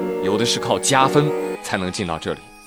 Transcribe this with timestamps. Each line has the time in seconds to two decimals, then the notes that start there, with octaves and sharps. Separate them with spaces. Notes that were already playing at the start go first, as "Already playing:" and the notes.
Already playing: F#3 A#3 D4
1.01 F#3 A#3 D4